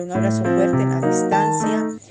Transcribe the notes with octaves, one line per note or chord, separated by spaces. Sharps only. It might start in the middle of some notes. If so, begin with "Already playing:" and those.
A2
F3 C4
C3
F#3 A#3 D#4
D#3 A5
A3 D#4